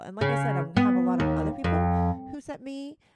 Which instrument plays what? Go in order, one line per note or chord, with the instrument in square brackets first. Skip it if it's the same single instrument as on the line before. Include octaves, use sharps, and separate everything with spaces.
[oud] C#3
B3
D#2
F2